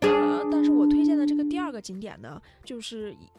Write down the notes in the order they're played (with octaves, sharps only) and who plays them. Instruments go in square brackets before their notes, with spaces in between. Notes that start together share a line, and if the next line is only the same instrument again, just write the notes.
[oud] D4 G#4